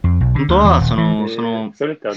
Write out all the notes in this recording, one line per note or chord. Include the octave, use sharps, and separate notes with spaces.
F2
B1
D3
D2
E2
D#1
E3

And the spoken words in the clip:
本当は、その、えーその、それってあれ？